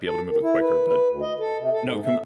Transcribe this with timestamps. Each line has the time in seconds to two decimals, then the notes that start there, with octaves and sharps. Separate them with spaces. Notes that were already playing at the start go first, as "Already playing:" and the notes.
0.06 A4
0.27 D#3
0.43 E4
0.61 B4
0.87 B4
1.09 D2
1.22 D#5
1.40 A4
1.59 C3
1.73 A4
1.88 G#2
2.06 E5